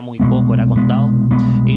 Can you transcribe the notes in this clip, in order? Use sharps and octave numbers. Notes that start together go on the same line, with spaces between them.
C2 B2 G#3 B3
C2 B2 G#3 B3
C2 B2 G#3 B3